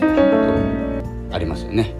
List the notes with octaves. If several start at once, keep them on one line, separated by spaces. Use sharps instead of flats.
D#4
C#4
A3